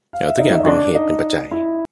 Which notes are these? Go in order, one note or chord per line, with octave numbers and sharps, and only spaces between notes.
F5
E5
D#4 D#5
E5
D#5
D4 D5
D#4 D#5
E4 E5